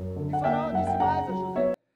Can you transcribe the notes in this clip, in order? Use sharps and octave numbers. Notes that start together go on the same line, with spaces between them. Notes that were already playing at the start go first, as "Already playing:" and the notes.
Already playing: F#2
D3
F#5
A#3 E5 G5
E5
F#2 F#5
G5
C#3 F#5 A#5
F#3
B3 C#5 E5